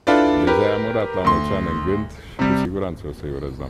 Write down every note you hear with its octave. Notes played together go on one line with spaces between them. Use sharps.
D4 E4 F4 A4 B4 D5
G4 A#4 B4
D2 C6
C3 G3